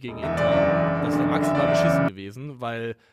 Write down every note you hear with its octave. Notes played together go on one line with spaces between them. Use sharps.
E1
E2 E5
F#1 D5
E2 E5
E2
F#1
D3
F#1
D3
F#1 E5
E2 D5
E2 E5
C#3